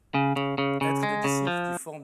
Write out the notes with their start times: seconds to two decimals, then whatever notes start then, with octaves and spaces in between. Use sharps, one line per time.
0.14 C#3
0.36 C#3
0.58 C#3
0.81 C#3
1.03 G#3
1.24 C#3
1.47 F3